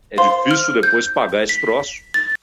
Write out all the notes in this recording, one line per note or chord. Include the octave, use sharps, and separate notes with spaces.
C5 F5 C6
F6
G6
B6
A6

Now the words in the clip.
É difícil depois pagar esse troço.